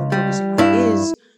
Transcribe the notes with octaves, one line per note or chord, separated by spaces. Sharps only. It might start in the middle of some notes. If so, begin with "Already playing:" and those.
Already playing: C#2
G3
G2 E4